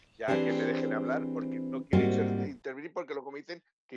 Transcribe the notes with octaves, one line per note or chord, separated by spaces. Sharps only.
E3 C4 D4 G4 G#4 C5
G#2 G3 A#3 C4 F4 F#4